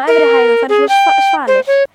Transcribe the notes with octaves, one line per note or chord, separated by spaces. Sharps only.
A#4
G#4
G5
C5
C#5